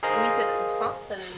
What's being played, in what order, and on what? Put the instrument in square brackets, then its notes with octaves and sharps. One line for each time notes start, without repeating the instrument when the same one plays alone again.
[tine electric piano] G#4 A#4 C5 D#5 F5 A#5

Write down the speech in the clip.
Oui, ça donne faim, ça donne...